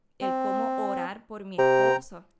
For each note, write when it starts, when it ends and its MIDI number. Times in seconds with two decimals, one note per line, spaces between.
0.21 1.05 60
1.58 1.92 48
1.58 1.96 79
1.58 1.96 82